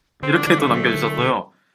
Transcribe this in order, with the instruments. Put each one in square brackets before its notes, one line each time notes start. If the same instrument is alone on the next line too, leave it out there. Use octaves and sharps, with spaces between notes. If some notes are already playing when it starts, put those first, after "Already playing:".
[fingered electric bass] D3 [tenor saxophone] C4
[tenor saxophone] D4
[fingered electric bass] D3 [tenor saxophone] D4
[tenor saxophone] A3
[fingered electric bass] F#3
D3
B2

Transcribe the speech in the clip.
이렇게 또 남겨주셨어요.